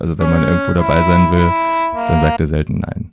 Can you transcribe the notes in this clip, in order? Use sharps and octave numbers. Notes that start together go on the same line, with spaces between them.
C#4
E4
E4
A#3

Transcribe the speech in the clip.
Also wenn man irgendwo dabei sein will, dann sagt er selten nein.